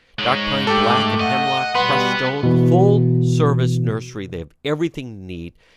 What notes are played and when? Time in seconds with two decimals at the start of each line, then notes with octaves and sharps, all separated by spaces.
0.19 G#2 G#3 C#5
0.67 A3 G4 A4 D6
1.20 D#5 F#5
1.75 B2 G3 B3 B4 C6
2.43 B2 E3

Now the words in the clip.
dark pine, black, and hemlock, crushed stone, full service nursery. They have everything you need.